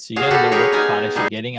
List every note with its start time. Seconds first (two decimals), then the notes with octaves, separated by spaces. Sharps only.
0.16 F#4 G#4 F5
0.31 F#4 G4 A4 B4
0.52 G4 G#4 A#4 B4 C#5
0.72 B3 D#4 A#4 B4 G#5
1.15 A#2 G3 D#4 G#4